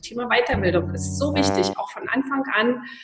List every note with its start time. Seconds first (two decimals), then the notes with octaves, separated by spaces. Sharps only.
0.53 F#2 D3
1.35 G2